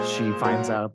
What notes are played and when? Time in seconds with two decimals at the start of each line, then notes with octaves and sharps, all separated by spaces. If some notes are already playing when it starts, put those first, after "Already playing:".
Already playing: A#2 G#3 G#4 C5
0.44 A#2 F#3 A#3 F#4 A#4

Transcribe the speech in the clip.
She finds out